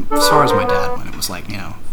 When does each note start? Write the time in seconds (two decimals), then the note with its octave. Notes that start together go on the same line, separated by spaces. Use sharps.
0.11 D4 A4
0.21 B4
0.30 G#4 A#4
0.37 B3
0.49 A#4 C5
0.62 B3
0.68 B4 C#5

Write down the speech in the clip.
as far as my dad went, it was like, you know,